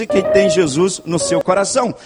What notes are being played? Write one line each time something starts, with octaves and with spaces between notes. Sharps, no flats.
D5
D#5
C#5